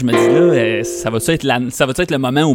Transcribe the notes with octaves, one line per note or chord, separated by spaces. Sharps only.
F4 G4 A#4 C5 D#5 E5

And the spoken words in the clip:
Je me dis là, euh, ça va être la- ça va être le moment où